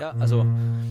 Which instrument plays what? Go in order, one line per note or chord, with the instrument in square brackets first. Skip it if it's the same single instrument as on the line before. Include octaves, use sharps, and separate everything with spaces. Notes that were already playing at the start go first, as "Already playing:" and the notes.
[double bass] A#2